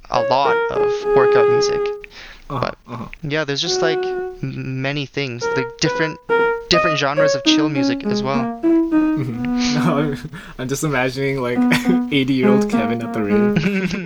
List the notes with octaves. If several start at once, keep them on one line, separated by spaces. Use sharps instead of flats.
C#5
A#4
G#4
G#4
F#4
A#4
B4
A#4
D#5
C#5
D#4
C#4
G#3
A#3
E4
D#4
B3
B3
B3
G#3
A#3
A#3
G#3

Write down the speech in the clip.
a lot of workout music. Uh huh. But- Uh huh. Yeah, there's just like many things, the different different genres of chill music as well. hmm No, I'm just imagining like 80 year old Kevin at the rave.